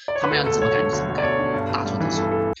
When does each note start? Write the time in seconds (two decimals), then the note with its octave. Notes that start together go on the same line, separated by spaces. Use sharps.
0.08 D5
0.16 C#5
0.23 B4
0.31 D2 A4
0.46 E1 A4
0.62 E1 C#5
0.77 D3
0.93 D2
1.08 E1
1.18 D5
1.23 E1 C#5
1.39 D3
1.54 G2
1.70 A1
1.85 G3
2.00 E3
2.16 G2 A4
2.31 A4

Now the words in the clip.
他们让你怎么改你怎么改，大错特错。